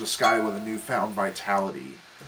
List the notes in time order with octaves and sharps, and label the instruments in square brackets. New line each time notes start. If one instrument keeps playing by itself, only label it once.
[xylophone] E5 F5 C#6 F6 F#6 C#7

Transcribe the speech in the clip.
the sky with a newfound vitality.